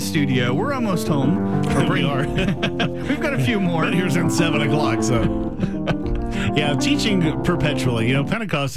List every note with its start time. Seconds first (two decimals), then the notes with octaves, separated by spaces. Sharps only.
0.01 G2
0.16 G3
0.31 D3
0.47 G2
0.62 A#2
0.77 D#4
0.92 A3
1.06 A#2
1.22 G2
1.36 G3
1.53 D3
1.67 A#3
1.82 C3
1.97 A#3
2.12 F3
2.27 C3
2.42 F2
2.57 F3
2.73 C3
2.88 C4
3.02 D#2
3.17 A#3
3.32 D#3
3.47 F4
3.63 C3
3.78 D4
3.92 G3
4.07 C3
4.23 A2
4.38 D4
4.53 A3
4.69 F4
4.83 A2
4.98 A3
5.13 F3
5.28 C4
5.43 D#2
5.59 G3
5.74 D#3
5.89 D4
6.03 A#2
6.19 A#3
6.34 G3
6.49 F4
6.64 C3
6.78 D4
6.94 G3
7.09 C3
7.24 C2
7.39 F3
7.54 C3
7.70 C4
7.84 F2
8.00 A3
8.15 D3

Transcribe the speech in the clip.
studio. We're almost home. We are. We've got a few more. But here's at seven o'clock. So, yeah, teaching perpetually. You know, Pentecost